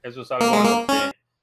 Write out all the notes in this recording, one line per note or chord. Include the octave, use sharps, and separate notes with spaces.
A#3
G#3
A#3
C#4